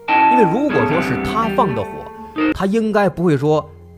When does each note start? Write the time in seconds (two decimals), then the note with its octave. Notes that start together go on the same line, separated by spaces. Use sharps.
0.08 C#4 E4 D#5 G5 A5
0.69 B3 C#4 G#4 A4
0.89 E3 G3 G#3 B3 C4 D4
1.42 G3
1.69 A3
2.36 D#4 A#4 C5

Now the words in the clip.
因为如果说是他放的火，他应该不会说